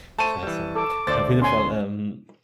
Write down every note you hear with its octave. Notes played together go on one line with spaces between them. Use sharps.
A3 C5 A5 C#6 D#7
E3 G3
A4 D6
D2 A4 C5 D5 A6
C#4 G#5 C6